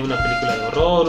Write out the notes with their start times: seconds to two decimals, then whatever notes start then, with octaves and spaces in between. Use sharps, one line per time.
0.10 F5